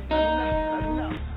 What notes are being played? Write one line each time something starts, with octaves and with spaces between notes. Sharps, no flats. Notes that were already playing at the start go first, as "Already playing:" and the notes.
D#4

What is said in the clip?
Not enough, not enough.